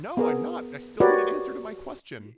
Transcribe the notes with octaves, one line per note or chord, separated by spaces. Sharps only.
B3 G#4 A#4
F#4 G4 A#4 B4 C#5 D5